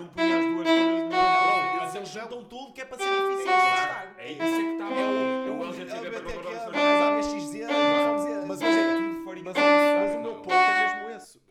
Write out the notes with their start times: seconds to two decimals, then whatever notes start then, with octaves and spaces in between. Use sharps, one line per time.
0.18 E4
0.65 E4
1.11 F#4
2.99 G4
3.46 F#4
4.40 E4
4.87 C4
6.74 D4
7.68 D4
8.62 E4
9.56 D4
10.49 F#4